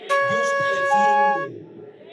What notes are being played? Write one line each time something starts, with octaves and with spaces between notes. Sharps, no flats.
C#5
G#5